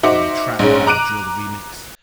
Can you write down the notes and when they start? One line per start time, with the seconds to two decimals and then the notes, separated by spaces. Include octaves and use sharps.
0.03 D#4 F#4 C5 E5 D6
0.59 A#1 G#2 C#4
0.87 A#5 D6 F#6 D7 D#7